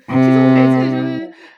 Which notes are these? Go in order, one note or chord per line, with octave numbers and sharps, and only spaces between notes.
C3